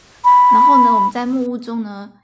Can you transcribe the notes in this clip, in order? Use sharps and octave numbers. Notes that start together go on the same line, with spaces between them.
B5